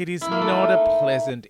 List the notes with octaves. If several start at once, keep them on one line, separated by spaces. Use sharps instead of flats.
E4
A#3
A3
D#4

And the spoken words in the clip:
it is not a pleasant